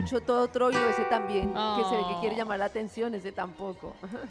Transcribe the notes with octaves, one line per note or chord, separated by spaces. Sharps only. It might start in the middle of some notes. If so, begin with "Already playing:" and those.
F#4 G4 B4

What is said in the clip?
mucho todo troilo, ese también. Que se ve que Oh. quiere llamar la atención, ese tampoco.